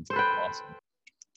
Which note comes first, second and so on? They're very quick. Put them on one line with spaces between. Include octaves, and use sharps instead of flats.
C5 A4 B4 G5